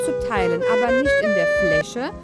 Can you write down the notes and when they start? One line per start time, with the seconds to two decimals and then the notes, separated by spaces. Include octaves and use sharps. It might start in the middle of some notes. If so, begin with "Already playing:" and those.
Already playing: B4
0.34 B4
0.37 A#4
0.60 C5
0.63 B4
0.87 C5
1.04 C#5
1.22 D#5
1.26 D5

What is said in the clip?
zu teilen, aber nicht in der Fläche,